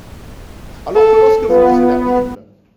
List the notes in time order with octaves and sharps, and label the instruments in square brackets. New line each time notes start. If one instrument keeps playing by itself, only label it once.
[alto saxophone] A4
[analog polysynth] B3 [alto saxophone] F4